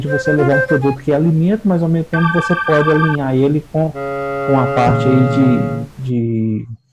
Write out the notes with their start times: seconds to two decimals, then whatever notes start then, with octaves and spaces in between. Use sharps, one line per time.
0.07 C5
0.24 C5
0.38 F4
0.51 C5
0.68 C5
0.81 G#5
2.14 A5 D6 G6
3.94 C#3
4.86 A#2 D3 E3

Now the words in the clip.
De você levar um produto que é alimento, mas ao mesmo tempo você pode alinhar ele com, com a parte aí de, de,